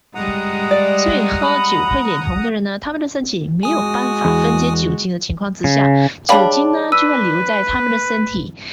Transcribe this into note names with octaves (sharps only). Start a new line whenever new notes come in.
G3 G#3 F#5 A#5 D#6
D5
B5
G#3 F#4 G#5 D#6
E2
C#3
G3 D4 G#4 C#5 F5 A5 B5
B4 E6 D#7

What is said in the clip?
所以喝酒会脸红的人呢，他们的身体没有办法分解酒精的情况之下，酒精呢就会留在他们的身体